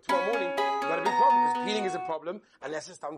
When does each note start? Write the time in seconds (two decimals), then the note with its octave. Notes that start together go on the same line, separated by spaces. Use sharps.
0.09 C#4 B5
0.33 C#4
0.57 G#4 B5
0.82 C#4
1.05 B3 A#5
1.30 B3
1.55 B3
1.78 F#4